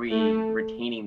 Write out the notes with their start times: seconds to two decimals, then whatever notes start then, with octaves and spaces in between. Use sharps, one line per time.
0.10 A3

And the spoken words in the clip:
we retaining